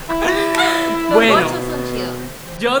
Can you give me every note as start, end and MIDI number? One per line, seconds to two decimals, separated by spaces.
0.09 1.23 64
1.27 2.26 47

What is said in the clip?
Los bueno, bochos son chidos. Yo